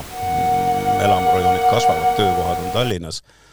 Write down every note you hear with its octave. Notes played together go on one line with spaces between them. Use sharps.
A#3 F#5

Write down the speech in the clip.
mm, elamurajoonid kasvavad, töökohad on Tallinnas